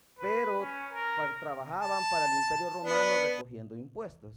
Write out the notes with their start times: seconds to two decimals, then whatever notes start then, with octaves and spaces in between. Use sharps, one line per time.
0.19 B4
0.56 C#4
0.93 A#4
1.81 A5
2.83 B3 D4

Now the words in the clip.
pero trabajaban para el imperio romano recogiendo impuestos.